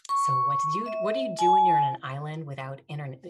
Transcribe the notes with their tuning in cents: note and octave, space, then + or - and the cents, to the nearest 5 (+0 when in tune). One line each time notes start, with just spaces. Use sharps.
C#6 +0
E5 -25
G#5 +35